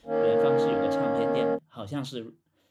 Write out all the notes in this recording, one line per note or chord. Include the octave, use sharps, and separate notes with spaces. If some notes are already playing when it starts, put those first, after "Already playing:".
D#3 A#3 C#4